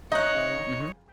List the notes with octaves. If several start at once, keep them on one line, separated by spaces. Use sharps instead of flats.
D#4 C#5 D#5 F#5